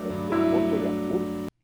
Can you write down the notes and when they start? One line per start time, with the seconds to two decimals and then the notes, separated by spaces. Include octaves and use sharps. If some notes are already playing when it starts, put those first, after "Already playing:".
Already playing: F#3 A3 D4
0.10 G2
0.32 F#3 E4
0.54 A3
0.77 D4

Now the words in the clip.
del puerto de Hamburgo,